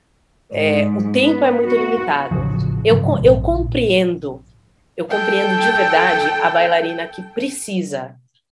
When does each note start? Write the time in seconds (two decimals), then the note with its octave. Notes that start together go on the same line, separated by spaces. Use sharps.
0.52 G#2
1.17 B3
1.66 F#4
2.31 A1 A2 C#3 F3
2.90 G#2 C#3 F3 G#3
3.19 A#1
5.11 A4 G5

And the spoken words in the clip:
é, o tempo é muito limitado. Eu, eu compreendo, eu compreendo de verdade a bailarina que precisa